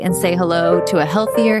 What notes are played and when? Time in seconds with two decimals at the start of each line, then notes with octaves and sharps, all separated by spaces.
0.08 F2 C3 G3 G4 A#4
0.54 D#5
0.63 D5
0.71 A4 C5
1.27 C5
1.34 A#4 D5